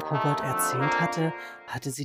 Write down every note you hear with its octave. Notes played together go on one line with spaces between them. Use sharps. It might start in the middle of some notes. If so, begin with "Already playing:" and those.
Already playing: D#2 D#3
A3
F2 D3 F3 A3
A#3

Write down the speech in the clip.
Kobold erzählt hatte, hatte sie